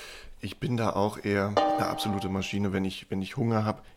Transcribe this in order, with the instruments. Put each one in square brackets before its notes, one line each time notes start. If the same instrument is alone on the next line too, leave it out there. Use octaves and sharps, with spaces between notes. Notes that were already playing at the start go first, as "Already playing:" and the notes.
[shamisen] D#4 D5 [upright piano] G5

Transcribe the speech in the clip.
ich bin da auch eher eine absolute Maschine, wenn ich, wenn ich Hunger habe.